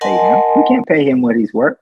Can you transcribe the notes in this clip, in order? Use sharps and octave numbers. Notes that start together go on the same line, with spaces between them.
A#4 D#5 F#5 G#5 A5 C6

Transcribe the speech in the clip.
pay him. We can't pay him what he's worth.